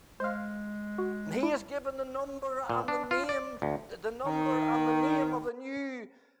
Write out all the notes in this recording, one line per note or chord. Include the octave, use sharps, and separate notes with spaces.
G#3 C5 F5
F#4
E4
A#2
D4
F4
D5
D2
D#3